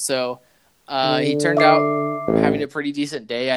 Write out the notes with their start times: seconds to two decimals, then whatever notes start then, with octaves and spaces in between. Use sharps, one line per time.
1.04 D3
1.57 E5 D6 C7
2.27 A1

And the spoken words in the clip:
So uh, he turned out having a pretty decent day.